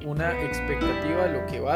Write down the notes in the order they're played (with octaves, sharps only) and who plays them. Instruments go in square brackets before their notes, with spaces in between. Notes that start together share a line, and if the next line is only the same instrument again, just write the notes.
[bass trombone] B3
[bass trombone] G3 [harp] E4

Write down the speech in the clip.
una expectativa de lo que va